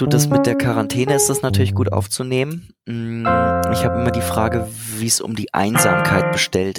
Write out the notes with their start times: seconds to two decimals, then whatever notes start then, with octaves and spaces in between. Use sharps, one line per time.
0.07 D3
0.31 C#4
1.07 G#4
1.50 G2
3.25 F2 C5 F5 E6
5.75 D#3 F3 C4 D4 C5 F5